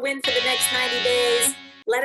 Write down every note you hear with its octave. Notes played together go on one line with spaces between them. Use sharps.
C#4 F#4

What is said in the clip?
win for the next 90 days? Let